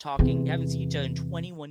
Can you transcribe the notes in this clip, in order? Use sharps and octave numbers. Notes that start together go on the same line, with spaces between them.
E2 C3